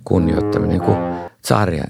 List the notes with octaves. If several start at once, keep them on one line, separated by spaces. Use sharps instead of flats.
G#2
F2